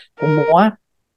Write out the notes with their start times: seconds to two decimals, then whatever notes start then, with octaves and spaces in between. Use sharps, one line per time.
0.18 A#4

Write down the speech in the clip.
Pour moi,